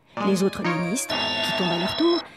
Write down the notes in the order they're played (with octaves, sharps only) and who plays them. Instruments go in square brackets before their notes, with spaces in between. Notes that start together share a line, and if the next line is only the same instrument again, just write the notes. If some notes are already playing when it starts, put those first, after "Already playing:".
[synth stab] A#2 G#3 [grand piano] D5 [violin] G#5
[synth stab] D#4 F4 C#5 [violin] D7
[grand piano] G#1 E2 G#2 [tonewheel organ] E5 [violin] A5 F7